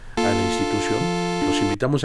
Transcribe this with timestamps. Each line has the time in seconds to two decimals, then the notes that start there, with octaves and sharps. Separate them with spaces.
0.17 A#3 F4 A4
0.59 D4
1.01 F3
1.42 D4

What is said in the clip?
a, la institución, los invitamos